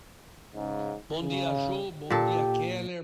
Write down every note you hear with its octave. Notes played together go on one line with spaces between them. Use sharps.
G#2 C#3
C#3
A#2 G4 A4